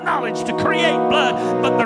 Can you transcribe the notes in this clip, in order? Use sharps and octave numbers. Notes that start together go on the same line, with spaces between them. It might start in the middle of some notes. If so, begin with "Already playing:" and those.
Already playing: E3 A#3 D#4 F#4
E3 A#3 D#4 F#4
B2 F#3 A#3 D#4 F#4